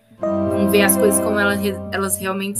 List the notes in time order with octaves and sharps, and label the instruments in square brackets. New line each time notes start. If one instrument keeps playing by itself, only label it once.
[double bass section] F#2 G3 [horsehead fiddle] C4 C5 [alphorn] E4 [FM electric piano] D#5